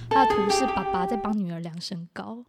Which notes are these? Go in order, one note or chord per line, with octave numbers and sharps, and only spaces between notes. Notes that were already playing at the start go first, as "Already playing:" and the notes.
A4
G#4
G4
G4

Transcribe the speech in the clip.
他的图是爸爸在帮女儿量身高。